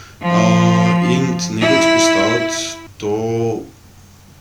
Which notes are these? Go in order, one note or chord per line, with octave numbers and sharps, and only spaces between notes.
F3
E4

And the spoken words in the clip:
uh, in nekako spostaviti to